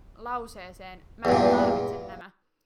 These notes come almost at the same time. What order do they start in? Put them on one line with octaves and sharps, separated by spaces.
E2 G2 A#2